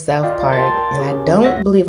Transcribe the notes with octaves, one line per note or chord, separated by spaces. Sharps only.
F4 D5 D#5 F5 G5
A#4 G5 A5 C6 A6
C#4 G4 G#4 A#4 C#5
C#5 E5 F#5 A#6